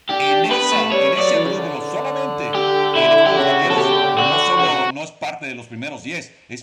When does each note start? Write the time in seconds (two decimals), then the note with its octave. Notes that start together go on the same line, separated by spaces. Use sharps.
0.10 D4 G4
0.30 D4
0.44 A3
0.50 B3 B4
0.71 A3
0.91 G3 C#5
1.12 F#3
1.19 D5
1.33 E3
1.45 C#3
1.53 D3
2.55 G4
2.96 E4
3.26 G4
3.37 C#3 F#4
3.64 B2
3.70 A4
3.78 C#3 G4
3.91 D3
4.18 D3 F#4
4.59 C#3 F#4
4.67 B2